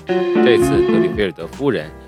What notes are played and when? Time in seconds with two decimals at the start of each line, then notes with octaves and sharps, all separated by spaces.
0.08 F#3 F4
0.35 A3 D4 F#4
0.62 C#3
0.89 E3 A3